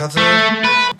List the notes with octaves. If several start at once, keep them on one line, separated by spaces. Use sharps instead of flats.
A3
B4